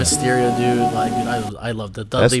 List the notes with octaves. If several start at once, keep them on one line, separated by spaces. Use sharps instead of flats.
D3 F#4
G3 A#3 C#4
D3
G3 A#3 C#4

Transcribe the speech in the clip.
Mysterio, dude. Like, dude, I I love the That's, Dudley.